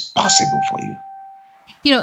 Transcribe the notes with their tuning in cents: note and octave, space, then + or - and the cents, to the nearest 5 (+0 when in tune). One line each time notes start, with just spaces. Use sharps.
G5 -10